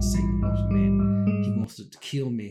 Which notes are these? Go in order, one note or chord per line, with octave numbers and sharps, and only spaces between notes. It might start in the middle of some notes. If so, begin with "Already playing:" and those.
Already playing: A#1 G#2 G3
E3
G#2
G3
G#2
G#3